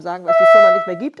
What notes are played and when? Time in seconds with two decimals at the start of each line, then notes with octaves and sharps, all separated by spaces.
0.29 E5